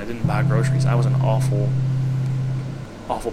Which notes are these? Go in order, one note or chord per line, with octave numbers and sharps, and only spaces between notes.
C3 E3 F3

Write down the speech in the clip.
I didn't buy groceries. I was an awful, awful